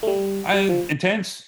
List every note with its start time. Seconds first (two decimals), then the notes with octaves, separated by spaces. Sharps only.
0.03 A3
0.07 G3
0.54 G3
0.69 F3